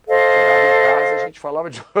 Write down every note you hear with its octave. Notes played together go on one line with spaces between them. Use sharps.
A4 C5 D#5 F5